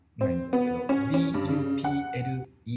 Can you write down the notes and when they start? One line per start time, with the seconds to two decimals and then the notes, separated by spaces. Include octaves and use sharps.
0.21 C4
0.53 B3
0.89 C#4
1.14 C#4
1.34 G2
1.48 C#3
1.84 F#5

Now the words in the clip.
んないんですけど DUPLEX